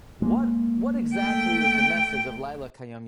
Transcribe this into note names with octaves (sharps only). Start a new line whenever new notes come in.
G#3 A#3
A3 G5